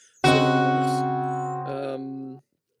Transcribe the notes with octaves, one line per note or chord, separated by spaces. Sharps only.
C#3 C4 F#4 D#5